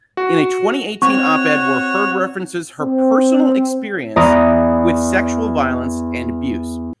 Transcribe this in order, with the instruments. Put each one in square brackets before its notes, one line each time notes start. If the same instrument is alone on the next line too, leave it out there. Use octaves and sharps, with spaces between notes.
[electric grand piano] F#4
[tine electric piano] C4 [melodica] F#4 C#5 [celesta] C#6
[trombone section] C4
[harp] E2 D5 A#5 D#6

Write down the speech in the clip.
in a 2018 op ed where Heard references her personal experience with sexual violence and abuse.